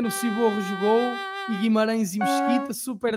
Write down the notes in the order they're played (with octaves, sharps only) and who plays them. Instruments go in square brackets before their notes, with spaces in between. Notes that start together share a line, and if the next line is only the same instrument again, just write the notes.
[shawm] G4
[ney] C#4 [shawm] C#5 [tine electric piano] F#5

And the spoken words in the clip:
no Ciborro jogou, e Guimarães e Mesquita, super